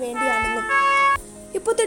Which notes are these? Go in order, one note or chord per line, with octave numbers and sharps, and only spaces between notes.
A4
C#5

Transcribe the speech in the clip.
വേണ്ടിയാണെന്നും ഇപ്പോഴത്തെ